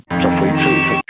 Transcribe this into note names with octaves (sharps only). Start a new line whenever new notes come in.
F2 D#3
G4 C#6 E7